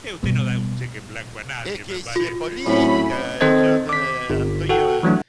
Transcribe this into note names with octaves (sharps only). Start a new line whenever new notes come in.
B2 G3
F4
A2 F#3 C4 C#4 B5
D#3 C4 A4 C5 D#5 G#6
D6 B6
G1
F#4 A4 F#5 G5
E3 F#3 A3 D4